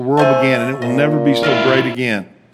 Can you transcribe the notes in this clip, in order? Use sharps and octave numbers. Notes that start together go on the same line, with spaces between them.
A3 C5 G#5
A#2 D#5
E4 F4 A#4 D#5 E5